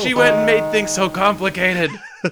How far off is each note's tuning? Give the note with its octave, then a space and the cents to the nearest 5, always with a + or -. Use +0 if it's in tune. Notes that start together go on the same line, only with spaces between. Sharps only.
D#3 +0 G#3 +0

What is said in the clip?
She went and made things so complicated.